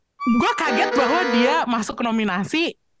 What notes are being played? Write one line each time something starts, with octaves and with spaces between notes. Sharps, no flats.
D6
B3 D#4 G4
A#3 B3 B4